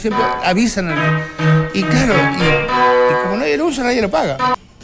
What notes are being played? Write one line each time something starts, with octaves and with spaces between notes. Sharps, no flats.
B2 B3
E4
D#3 D#4
D#3 D#4
D#3 D#4
C#3 C#4
A#2 A#3
B2 B3
B3